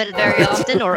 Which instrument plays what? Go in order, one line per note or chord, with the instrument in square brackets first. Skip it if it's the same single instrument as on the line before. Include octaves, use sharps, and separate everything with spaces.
[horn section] G#4 A#4 C5 C#5 F#5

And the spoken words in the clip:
it very often or